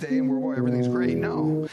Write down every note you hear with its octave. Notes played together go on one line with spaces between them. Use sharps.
C4
B2
E2
D#3